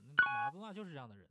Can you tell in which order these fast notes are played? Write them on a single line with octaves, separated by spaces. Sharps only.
F#6 C#6 G#5